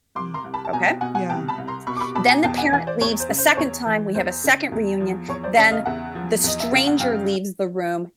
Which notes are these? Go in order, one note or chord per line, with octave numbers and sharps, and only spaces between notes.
C2 C6 D6
A#5 C6
C2
A5 B5
A5
B2 G#5 A#5
G5 A5
B2 F#5 G#5
F#5 G#5
C2 G5 A5
A5 B5
C2
A#5 C6
B2 B5 C#6
D6
B5 C#6
B2 A5 B5
G#5 A#5
E2 G5 A5
F#5 G#5
E3 F#5 G#5
C5 D5
E2 C#5
C5
C#3
C5
C5
E2 C#5
E3
E2 C5
C#3
E2
F3
E2 C#5
C5 D5
C#3 D5 E5
D#5 F5
E2 E5 F#5
F3
E2 D#5
E5
C#3 F5
F#5
F#2 F5 G5